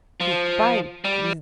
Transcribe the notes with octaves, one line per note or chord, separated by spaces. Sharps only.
F3
G3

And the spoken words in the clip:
que o Pai lhes